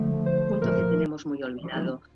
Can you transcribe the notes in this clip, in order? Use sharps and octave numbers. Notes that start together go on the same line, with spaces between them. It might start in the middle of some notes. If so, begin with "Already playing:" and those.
Already playing: D3 F3 A3
C5
A#2 F3 A3 A#4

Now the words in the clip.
Punto que tenemos muy olvidado.